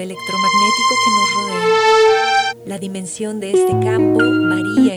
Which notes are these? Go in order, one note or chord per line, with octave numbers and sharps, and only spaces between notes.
C6
A4
G5
F#4
A2
D#4
F6
C4